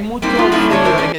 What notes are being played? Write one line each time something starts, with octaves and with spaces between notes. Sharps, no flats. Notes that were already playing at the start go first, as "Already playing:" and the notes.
G3 A#3 C4 D#4
A3 B3 F4
G3 A3 A#3 C#4 E4 A4
D3 D4 A4 C#5
G#2 E3 D4 A#4 C5
C#4 G#4 D5